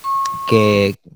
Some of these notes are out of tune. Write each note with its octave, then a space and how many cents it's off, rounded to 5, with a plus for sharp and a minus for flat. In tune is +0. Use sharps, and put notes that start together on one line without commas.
C#6 -30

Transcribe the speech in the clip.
que